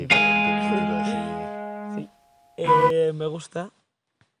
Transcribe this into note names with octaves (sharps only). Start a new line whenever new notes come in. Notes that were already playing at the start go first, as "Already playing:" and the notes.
G#3 F5 G#5
D2 B4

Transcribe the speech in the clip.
diferente, un poquito así. Sí. Eh, me gusta.